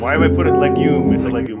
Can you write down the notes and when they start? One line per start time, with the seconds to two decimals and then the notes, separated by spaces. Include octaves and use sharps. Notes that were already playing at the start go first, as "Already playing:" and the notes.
Already playing: F1
0.16 F2 C#3 F3
0.45 F1 F#4
0.75 F2 C#3 F3
1.06 C2